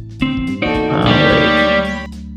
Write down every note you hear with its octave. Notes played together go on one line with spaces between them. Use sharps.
C4
A#3 D#4 F#4 A4 C5 D5
G3 A#3 G4 C#5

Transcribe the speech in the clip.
Uh, wait,